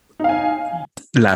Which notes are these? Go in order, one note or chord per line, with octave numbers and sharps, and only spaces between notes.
D#4 F5 G#5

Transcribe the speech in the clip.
la